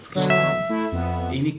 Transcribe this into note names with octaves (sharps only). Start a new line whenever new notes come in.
B2 D3 F#3
E5
A3 E4
F2 B3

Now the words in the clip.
verstaan en die